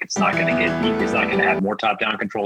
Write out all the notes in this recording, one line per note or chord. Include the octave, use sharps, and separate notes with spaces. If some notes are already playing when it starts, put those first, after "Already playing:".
E1 G3 G4
E3 E4
E2 B3
E3 E4
E3 A3 A4
G3 G4
G3 A3 A4
G3 G4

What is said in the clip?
It's not going to get. It's not going to have more top-down control.